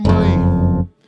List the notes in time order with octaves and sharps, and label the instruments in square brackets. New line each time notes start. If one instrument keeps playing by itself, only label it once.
[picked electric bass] F#1 F2